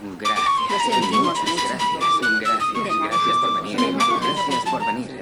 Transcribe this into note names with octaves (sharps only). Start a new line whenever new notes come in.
D6
D6
C#6
C6
B5
A#5
A#5
B5
C#6
C6
B5
B5
B5
B5
D6
F#6
E6
D#6
C#6
D#6
D6
C6
D6
C#6
C6
B5
B5
A5
A#5